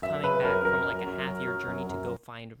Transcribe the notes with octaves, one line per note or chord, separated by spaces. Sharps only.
F#2 E5
C#3 B4
F#2 A#4
F#2 A#4
F#2
F#2
F#3
F#3
F#2
F#2